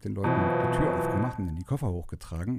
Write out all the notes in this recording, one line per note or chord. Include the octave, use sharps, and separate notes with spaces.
B2 E3 F#3 C4 F4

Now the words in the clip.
den Leuten die Tür aufgemacht und dann die Koffer hochgetragen.